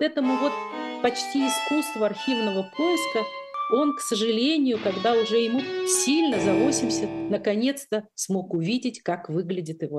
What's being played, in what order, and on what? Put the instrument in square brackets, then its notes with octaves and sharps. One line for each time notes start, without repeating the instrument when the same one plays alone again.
[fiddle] G#3 A4
B3 D#4
G4
E5 A5
A5 F#6
[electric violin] C#5 C6
[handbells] D6
[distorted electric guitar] C#2 A2
F#4
C#5
F#4
G#5
[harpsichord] C2 A2 D3